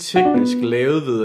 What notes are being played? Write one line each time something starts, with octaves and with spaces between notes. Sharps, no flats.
F#4
D4
B3